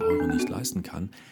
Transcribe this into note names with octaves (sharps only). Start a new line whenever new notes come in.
A4
D4
C4
B3
F#4